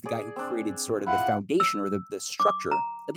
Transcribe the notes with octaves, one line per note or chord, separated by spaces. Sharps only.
G#4 D5
C4 D4
E4 F4 F#5
E6
D6
A#5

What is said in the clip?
the guy who created sort of the foundation or the, the structure at